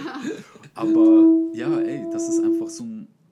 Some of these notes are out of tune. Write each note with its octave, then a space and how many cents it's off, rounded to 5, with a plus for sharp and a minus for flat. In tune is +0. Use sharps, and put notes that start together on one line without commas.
E4 -20
E4 +20